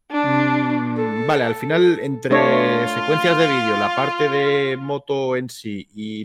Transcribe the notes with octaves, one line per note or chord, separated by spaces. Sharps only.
D4
A4
A3 D4 F4 C#5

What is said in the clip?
mmm, vale, al final, entre secuencias de vídeo, la parte de moto en sí y